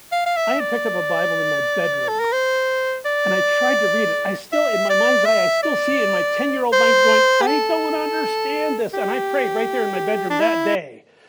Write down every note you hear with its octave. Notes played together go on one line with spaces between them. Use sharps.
F5
F5
E5
D5
A4
A#4
C5
D5
E5
D5
E5
D5
C5
G4
A4
G4
D4
E4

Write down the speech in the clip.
I had picked up a Bible in my bedroom and I tried to read it. I still, in my mind's eye, I still see in my 10 year old mind going, I don't understand this. And I prayed right there in my bedroom that day.